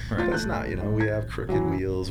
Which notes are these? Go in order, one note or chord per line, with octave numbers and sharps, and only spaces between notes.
A2 F4 A6
A3 F#6 G6
G#2
G#6
E3 F#3